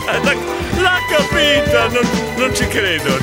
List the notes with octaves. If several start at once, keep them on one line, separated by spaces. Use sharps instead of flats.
F4
B5
D5
A#3
G#3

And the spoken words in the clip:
L'ha, l'ha capita! Non, non ci credo!